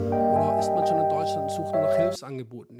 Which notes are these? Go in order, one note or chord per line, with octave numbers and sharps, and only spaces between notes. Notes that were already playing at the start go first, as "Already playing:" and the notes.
Already playing: G2 G3 A#3
D#5 G5
E5 G#5
D#5 G5
D#5 G5
C#5 E5
E5